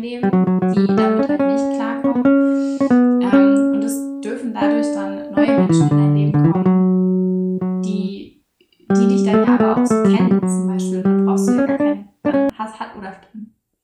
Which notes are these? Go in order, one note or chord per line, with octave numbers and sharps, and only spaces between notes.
G3
F#3
F#3
F#3
G3
G3
A3
C#4
D4
C#4
C#4
B3
C#4
C#4
B3
C#4
D4
D4
C#4
F#3
E3
D3
D3
D3
E3
F#3
F#3
F#3
G3
A3
B3
A3
B3
A3
G3
F#3
G3
F#3
G3
B3
C#4
C#4
D4
D4
C#4